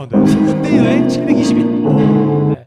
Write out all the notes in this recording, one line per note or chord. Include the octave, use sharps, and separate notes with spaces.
D#3 G3 C4
C3 F3 A#3 D4
A#2 F3 A#3 D4
D3 G#3 C4 D#4